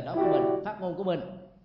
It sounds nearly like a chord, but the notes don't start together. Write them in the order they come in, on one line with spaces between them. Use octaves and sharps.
E4 G4 F#4 D5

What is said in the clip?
nói của mình, phát ngôn của mình